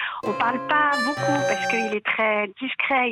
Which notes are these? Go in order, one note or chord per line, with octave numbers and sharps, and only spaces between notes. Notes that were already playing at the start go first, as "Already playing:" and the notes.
C#3 E4 C5
D5
C3 F#3 G5
F#3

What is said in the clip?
On parle pas beaucoup parce qu'il est très discret.